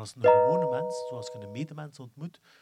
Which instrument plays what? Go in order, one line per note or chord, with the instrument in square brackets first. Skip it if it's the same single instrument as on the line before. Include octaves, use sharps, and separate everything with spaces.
[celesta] B4 D#5 A#5